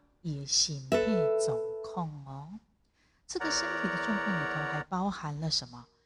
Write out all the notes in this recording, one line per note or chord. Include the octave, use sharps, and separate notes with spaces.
A4 B4 E5
E2 A#4 C#5 D5 F#5 A#5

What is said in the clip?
也心态状况哦。这个身体的状况里头还包含了什么？